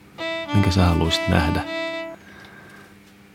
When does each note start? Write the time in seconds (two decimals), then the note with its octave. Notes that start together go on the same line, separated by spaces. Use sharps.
0.18 E4
0.47 D4
0.77 D4
1.06 E4
1.36 D4
1.65 E4